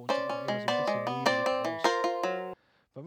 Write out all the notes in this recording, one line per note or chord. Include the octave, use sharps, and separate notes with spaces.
C#4 C5 D5
C#4
G#3
B3 C5 D5
G#3
B3
C4 C5 D5
C4
E3
F4 A#4 C5
F4
F#3